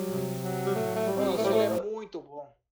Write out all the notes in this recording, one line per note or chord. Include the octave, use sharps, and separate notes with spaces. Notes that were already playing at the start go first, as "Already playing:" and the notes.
Already playing: F#3 G3
C3
F#3
G3
A2 A3
A3
G3
C4
A2 A3
G3
A3